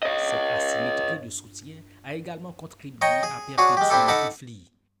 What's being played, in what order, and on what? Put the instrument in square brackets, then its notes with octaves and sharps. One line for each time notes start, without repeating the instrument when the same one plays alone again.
[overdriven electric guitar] C#5 D#5
[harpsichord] C#5 D#5 G5 A#5 C#6
G#4
D4 F#4 G#4 C#5
G#3 G4
C4 D4 E4 G4 A4
D#4 A4 F#5 A5 B5 D6